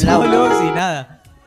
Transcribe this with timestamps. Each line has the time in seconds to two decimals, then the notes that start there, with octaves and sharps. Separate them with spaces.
0.10 G#4
0.25 E4
0.30 F#4
0.45 A#4
0.50 G#4